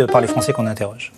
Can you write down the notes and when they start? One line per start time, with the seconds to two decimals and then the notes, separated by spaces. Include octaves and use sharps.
0.08 G4
0.18 F5
0.28 D#4
0.38 D#5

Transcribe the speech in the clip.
euh, par les Français qu'on interroge.